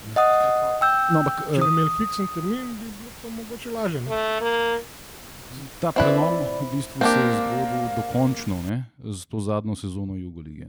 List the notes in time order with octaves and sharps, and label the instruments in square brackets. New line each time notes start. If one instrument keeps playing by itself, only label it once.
[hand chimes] D#5 F#5 D#6
G5 E6 G6
D#6
[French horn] A3
A#3
[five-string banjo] C4 E4 B4 [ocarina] D5
[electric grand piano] A#3 A#4 [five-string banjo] C4 D4 G4 [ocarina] F5